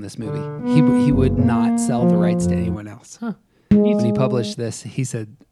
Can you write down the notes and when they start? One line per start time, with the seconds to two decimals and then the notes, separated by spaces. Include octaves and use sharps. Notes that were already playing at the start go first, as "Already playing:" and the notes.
0.24 D3
0.63 B3
1.11 F#1
1.43 A#3
2.00 F3
2.39 F2
3.71 G#3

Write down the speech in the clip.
this movie. He he would not sell the rights to anyone else. Neat. When he published this, he said